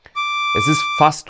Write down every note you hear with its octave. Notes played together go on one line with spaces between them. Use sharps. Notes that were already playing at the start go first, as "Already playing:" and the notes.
D6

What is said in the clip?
Es ist fast